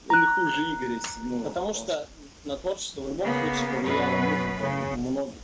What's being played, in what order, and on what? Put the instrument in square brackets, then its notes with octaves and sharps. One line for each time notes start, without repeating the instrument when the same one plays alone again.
[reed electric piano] A#5 F#6
[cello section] C#3 A#3 B3
F#2 B2 B3 B4
C#3